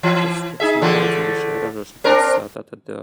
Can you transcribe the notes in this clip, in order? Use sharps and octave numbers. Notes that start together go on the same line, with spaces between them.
E3
D#4 G#4 E5
D3 E3 A3
C4 D4 A#4